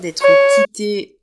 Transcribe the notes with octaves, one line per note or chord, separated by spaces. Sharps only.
C#5